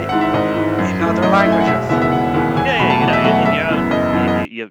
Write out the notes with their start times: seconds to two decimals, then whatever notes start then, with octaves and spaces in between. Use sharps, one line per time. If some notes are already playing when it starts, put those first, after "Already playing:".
Already playing: G#1 E5
0.09 G#2 E3 F#5
0.21 E5
0.33 G#1 D#5
0.56 G#2 E3
0.79 F#2
1.01 E3 A3
1.22 F#2 D#5
1.38 E5
1.46 E3 A3
1.52 G#5
1.61 F#5
1.67 E1 E5
1.89 D#2 C#3 E3 B3 E5
2.01 E5
2.12 E1 F#5
2.34 D#2 C#3 E3 B3
2.56 E2 G#5
2.68 G#5
2.79 B2 F#3 A3 B5
2.90 A5
3.01 E2 F#5
3.08 D#5
3.13 E5
3.24 B2 F#3 A3 F#5
3.34 F#5
3.45 F#1 E5
3.69 F#2 E3 B3
3.90 F#1 D#5
4.13 F#2 E3 B3
4.28 D#5